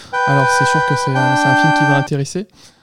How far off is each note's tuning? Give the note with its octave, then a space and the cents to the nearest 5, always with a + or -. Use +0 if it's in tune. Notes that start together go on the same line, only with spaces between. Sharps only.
B4 +0 G5 +0
D4 +0 G5 +0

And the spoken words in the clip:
Alors c'est sûr que c'est un, film qui va intéresser.